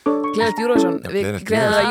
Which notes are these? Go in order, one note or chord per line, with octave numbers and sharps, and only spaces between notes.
D4 A4 C#5 D6
C#6
A#5
A5
C#4 E4 A4